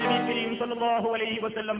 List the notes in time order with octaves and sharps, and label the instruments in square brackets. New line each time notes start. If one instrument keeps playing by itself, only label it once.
[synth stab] D#3 G3 B3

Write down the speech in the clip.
നബി കരീം സല്ലല്ലാഹു അലൈഹി വസല്ലം